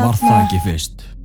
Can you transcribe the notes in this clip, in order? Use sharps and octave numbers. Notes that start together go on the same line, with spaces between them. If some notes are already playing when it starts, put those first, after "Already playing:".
G#5